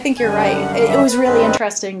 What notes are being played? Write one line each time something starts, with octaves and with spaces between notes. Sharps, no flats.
F#2 D3 G3 G#5
G5
F#5
F5
E5
B4
G2 D#3 G#3 C4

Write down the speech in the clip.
think you're right. It, it was really interesting